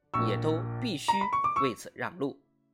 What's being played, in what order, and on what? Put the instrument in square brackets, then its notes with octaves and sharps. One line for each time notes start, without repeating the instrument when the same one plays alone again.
[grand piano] A#1 A#2 C#6 E6
A#5
B5
C#6
D6
C#6 E6